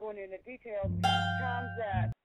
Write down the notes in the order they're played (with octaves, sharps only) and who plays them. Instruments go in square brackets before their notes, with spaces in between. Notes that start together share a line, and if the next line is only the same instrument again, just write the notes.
[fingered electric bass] G2 F3
[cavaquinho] F5 G5
[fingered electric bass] B1 A2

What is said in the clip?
going into details, times that